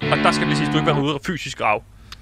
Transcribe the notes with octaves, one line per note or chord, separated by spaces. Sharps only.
D3 A3